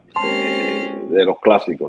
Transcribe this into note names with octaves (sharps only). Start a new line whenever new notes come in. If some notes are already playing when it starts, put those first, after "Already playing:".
G#3 C4 C#4 A5 C6 F6 C7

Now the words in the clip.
de, de los clásicos.